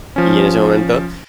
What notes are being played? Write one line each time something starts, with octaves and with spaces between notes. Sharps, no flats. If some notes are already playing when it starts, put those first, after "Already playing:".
F3 C#4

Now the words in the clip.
Y en ese momento,